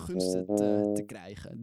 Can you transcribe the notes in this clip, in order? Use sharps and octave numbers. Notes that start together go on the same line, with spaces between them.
F#2
G#2